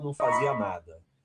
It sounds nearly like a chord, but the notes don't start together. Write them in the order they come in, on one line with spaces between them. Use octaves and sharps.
D#5 A#5 C#6 B5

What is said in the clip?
não fazia nada.